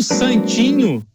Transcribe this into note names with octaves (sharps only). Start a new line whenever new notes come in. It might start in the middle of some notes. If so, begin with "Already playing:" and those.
F#3 G#3 A#3 C4 D4 B4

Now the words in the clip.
Santinho